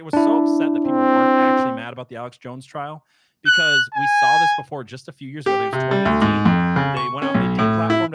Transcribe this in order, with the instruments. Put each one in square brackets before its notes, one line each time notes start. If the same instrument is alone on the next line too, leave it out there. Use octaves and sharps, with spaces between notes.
[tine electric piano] D4 E4
[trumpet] C4
[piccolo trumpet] F#6
G#5
[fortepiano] G4
C3
G3
D2
G#2
F2
C#3
C#6
C#4
B1
A2
E4